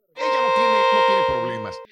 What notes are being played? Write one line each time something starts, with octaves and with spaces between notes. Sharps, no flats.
A#4 C5